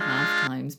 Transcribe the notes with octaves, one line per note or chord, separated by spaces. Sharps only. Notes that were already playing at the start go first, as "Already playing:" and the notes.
Already playing: G#3 D4 F4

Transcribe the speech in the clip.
half times